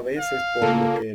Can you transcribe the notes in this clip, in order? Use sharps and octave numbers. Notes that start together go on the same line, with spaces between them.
F5
C#3 A#3 F4 A4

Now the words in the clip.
veces, por lo que